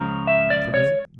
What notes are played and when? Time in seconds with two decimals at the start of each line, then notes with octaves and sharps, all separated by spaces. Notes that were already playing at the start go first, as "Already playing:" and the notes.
Already playing: C#2 C#3 F3 A#5
0.27 E5
0.50 D5
0.74 C#5